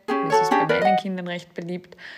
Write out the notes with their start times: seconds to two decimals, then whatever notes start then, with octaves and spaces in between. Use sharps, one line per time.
0.08 C#4 G4 G#4
0.30 F#4 A4 C#5
0.51 C#4 D4 G4 G#4
0.69 A#4 B4 D5
0.82 D#5 F#5